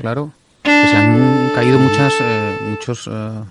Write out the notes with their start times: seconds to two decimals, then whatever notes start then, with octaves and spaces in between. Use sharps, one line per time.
0.65 D4
1.12 A4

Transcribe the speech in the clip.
Claro. Que se han caído muchas eh, muchos eh,